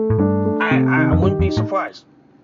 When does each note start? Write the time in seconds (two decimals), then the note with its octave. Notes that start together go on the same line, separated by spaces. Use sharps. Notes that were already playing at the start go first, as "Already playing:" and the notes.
Already playing: A3
0.10 A2
0.19 G2 D4
0.46 A3
0.71 C3
0.97 D#3
1.13 F2
1.22 G2 G4
1.39 F2
1.48 D#4
1.57 A2